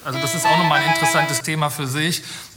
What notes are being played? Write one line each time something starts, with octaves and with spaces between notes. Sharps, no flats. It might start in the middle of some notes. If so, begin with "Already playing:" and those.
E4
E4 A5
A#5
A5
E4 G5
G#5
G#5
G#5